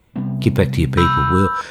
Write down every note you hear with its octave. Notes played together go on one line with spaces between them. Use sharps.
C3 G3 B3
B5 E6 G6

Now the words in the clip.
Give back to your people. Well,